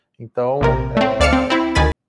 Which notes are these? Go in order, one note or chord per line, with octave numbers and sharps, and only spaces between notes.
A#1 C3 A#4
A3 C4
D2 D5 F5 A5 F6 C#7
C4
C4 E4
D2 D#3 G#5 B5 A6